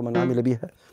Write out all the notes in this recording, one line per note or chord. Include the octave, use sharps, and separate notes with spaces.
F3